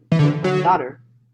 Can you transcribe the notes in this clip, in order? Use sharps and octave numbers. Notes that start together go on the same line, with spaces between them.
E3
D3
F#3